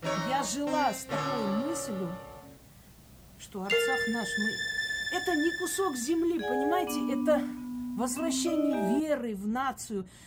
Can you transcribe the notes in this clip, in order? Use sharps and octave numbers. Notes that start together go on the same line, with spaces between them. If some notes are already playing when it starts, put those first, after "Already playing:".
E3 D#4 C#5
C4
A#2 D3 C#4
A#4 A6 C7 F7
G#4 D5 F#5 G#5
B3 D4
B3
C4
D#4 E4 D5 D#5
A#3 G4 E5 G#5